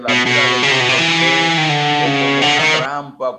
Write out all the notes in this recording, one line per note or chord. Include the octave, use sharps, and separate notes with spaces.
B2
B2
C#3
C3
B2
C3
E3
D#3
D3
C#3
D3
D#3